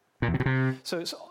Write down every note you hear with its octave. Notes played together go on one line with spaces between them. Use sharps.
A#2
E2
C3
B2
C3